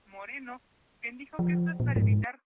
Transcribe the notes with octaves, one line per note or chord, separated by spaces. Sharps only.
F3
A#2
G#2